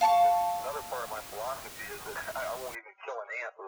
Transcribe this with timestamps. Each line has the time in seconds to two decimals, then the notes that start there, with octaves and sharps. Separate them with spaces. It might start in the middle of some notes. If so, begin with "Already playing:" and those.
0.01 F5 A5 C6 C#6